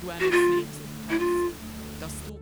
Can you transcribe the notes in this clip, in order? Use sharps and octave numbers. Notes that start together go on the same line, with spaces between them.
F#4
F4
E4
F4